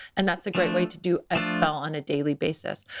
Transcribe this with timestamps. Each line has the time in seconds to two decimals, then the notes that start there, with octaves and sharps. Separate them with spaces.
0.55 F3 A3 D4
1.35 F3 A3 D4 F4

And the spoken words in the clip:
And that's a great way to do a spell on a daily basis.